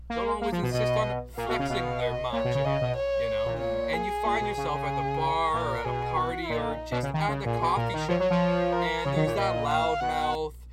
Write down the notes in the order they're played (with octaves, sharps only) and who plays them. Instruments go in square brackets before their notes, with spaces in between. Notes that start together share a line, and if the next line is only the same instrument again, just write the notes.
[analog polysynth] A#3
A#3
F3
B2
[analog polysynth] B2 [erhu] D#5
[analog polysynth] A#2 [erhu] F5
[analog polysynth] B2
C#3
B2
[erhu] D#5
[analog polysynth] A#2 [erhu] C#5
[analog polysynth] B2
C#3
[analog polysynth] C#3 [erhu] D#5
[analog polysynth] B2
[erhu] C#5
[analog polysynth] A#2
[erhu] C#5
G#4
[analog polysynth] A#2
B2
[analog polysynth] C#3 [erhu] G#4
[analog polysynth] C#3
[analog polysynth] A#2 [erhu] A#4
[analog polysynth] B2 [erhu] G#4
[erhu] F#4
[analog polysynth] A#2 [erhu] D#4
[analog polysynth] B2
C#3
D#3
C#3
[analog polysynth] A#2 [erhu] G#4
[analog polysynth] B2
[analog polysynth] A#2 [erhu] A#4
[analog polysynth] D#3
[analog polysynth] F3 [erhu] C#5
[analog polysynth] F#3
F3
[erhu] A#4
[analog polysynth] C#3 [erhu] C#5
[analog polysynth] D#3
A#2
[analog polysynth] A#2 [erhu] D#5
[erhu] F5
[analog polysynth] B2 [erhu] F#5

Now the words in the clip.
Don't always insist on flexing their macho, you know? Hmm. And you find yourself at the bar or at a party or just at a coffee shop. And there's that loud mouth,